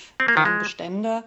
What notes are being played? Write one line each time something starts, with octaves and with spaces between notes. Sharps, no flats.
C4
A#3
D#3
G#3